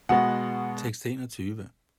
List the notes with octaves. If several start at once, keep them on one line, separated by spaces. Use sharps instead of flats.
B2 G#3 B3 F#4 F#5